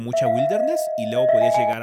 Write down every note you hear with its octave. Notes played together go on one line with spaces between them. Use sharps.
E5
F5
E5
D#5
D#5
E5
G#5
G#5